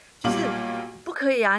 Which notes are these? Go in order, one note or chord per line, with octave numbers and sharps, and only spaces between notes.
B1 A#2 G3 F5 D6 F#7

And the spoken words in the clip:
就是。不可以啊！